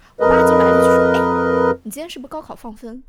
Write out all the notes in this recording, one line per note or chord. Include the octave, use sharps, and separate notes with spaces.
F2 A#4 B4 D#5